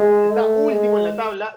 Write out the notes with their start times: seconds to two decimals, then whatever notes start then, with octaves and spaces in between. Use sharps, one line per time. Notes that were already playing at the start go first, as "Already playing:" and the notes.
Already playing: G#3
0.32 A3
0.71 G#3